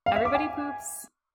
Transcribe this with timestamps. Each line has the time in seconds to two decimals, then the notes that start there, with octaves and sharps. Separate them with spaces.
0.06 F5
0.16 E5
0.25 D6
0.35 G#5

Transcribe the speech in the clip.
Everybody poops.